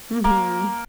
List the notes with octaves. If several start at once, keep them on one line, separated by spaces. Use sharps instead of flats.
A#3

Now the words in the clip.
Mm-hmm.